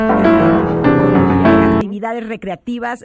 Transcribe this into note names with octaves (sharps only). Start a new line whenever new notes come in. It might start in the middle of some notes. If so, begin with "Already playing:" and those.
Already playing: A3
G1
A3 E4
E3
E1
E1
C3 D4
C3
F#2
F#2
A3 E4